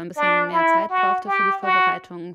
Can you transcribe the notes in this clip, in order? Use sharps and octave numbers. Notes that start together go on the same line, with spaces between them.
D4
E4
F#4
G4
F#4